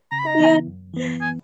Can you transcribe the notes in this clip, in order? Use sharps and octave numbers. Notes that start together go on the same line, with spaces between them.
C#3 A#5
B5
A#5
E3 B3 E4
F#2
E3 B3
G#5